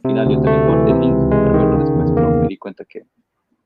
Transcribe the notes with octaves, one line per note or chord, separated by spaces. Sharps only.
C3
D2
A3
E3
C3
C#2
G#3
D#3
C#3
E2
A#3